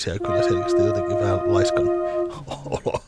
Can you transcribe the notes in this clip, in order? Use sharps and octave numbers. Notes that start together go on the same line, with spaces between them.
F4 D#5